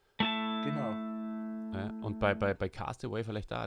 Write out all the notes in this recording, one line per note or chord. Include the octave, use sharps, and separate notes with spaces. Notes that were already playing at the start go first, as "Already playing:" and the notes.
A3 E4 A5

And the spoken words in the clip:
Genau. Ja, und bei, bei, bei Castaway vielleicht auch.